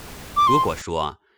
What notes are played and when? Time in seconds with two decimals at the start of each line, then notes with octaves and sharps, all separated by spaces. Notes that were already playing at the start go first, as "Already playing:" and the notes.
0.37 D6
0.47 C6